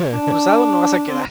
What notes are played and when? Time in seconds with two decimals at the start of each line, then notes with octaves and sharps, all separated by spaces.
0.13 D4
1.08 C4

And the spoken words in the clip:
cruzado no vas a quedar.